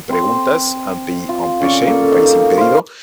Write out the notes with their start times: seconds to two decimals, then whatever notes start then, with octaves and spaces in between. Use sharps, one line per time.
0.10 C4 C6
1.29 F4
1.60 C#3 C#4 D5 C#6
1.87 A#3 A4
2.11 C#3 D#4
2.57 C5 F5